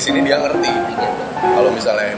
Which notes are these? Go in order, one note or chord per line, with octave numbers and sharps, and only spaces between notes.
C#4 D#5 F5
E5 F#5
F4 G5
G#5
F5 G5
A#4 F#5 G#5
A5
F#4 F#5 G#5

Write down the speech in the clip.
sini dia ngerti. Gitu. Kalau misalnya